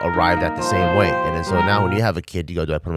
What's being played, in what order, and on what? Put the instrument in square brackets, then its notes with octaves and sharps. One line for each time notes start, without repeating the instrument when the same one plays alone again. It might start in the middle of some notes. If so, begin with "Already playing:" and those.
Already playing: [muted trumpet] A#4
[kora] D#4
A#3
[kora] F3 [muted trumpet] C5
[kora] F3
G4
G4
[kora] G3 [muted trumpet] A#4
[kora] A#2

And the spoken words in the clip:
arrived at the same way. And then so now when you have a kid you go do i put them